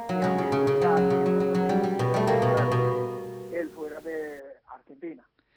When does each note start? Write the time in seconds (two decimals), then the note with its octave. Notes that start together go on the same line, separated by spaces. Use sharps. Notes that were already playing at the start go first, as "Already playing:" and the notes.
Already playing: A#3
0.09 F#3
0.22 C#3 G#3
0.38 C#3
0.52 C#3
0.67 C#3
0.81 F#3
0.97 F#3
1.10 C#3
1.26 F#3
1.40 F#3
1.55 F#3
1.69 G3
1.83 G3
1.99 B2
2.14 G3 A3
2.27 G3 A#3
2.42 B2
2.57 B2
2.72 B2